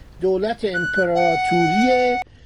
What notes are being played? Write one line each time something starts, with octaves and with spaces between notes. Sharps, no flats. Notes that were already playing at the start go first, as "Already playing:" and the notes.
F#6
F#5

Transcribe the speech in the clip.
دولت امپراتوری